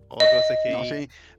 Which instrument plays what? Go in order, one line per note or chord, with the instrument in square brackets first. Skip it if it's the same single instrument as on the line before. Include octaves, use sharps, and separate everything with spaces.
[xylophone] D#5